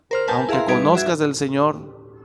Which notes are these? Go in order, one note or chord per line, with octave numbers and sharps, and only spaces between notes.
A#4 C5 F6
A#4 B4 G#5 A5 G6
E4 G#4 E5 F5 A#5 C6
G3 D#4 B4 G#6 D7
F#4 E5 G#6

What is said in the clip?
aunque conozcas del Señor,